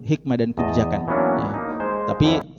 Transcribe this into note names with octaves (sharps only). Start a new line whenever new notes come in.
E2 D#5 A5
E3 F#3 A#3 B3 C#4 D4
A#3 D#4
G#3 C5
F2 D3 E4